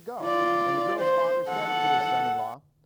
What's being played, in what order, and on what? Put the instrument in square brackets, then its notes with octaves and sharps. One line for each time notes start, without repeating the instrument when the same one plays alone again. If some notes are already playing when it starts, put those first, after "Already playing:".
[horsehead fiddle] F4 D5
C5
A4 F#5